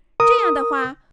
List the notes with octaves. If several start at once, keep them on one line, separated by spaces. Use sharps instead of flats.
A#4 D#6